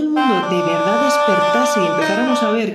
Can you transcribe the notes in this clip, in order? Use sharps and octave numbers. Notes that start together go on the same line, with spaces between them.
C4
D4
D#4
D4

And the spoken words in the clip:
el mundo de verdad despertase y empezáramos a ver